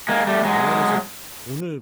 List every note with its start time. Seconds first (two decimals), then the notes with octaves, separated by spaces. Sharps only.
0.09 G#3 A#3
0.27 G3 A3
0.45 F#3 G#3